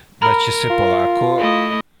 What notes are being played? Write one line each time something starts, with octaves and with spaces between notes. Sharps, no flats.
A#4 A#5 B5 F6
F4
A3 E4 D#5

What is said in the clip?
da će se polako